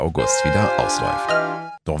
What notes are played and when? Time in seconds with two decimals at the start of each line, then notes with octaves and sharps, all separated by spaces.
0.19 A#4 C5 G#5
0.62 D4 F4 G4
1.29 E3 D#5 F6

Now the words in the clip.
August wieder ausläuft. Doch